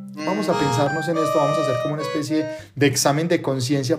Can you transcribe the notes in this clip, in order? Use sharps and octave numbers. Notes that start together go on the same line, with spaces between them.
D#3
A#3 G#4
G5
D5 D#5
B4 C#5
D#4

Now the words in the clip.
Vamos a pensarnos en esto, vamos a hacer como una especie de examen de conciencia